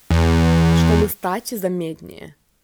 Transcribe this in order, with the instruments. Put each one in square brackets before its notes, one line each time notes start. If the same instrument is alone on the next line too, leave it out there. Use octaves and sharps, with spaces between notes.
[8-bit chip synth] E2